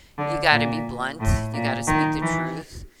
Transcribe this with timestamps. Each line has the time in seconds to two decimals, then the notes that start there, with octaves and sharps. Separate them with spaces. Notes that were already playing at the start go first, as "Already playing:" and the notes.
0.18 D3
0.51 A#2
1.20 A2
1.54 A#2
1.87 D#3
2.22 E3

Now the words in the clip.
you got to be blunt, you got to speak the truth,